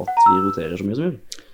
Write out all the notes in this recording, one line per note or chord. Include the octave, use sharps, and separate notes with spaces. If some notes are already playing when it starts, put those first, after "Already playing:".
F#5
A#5
E6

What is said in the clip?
at vi roterer så mye som vi gjør.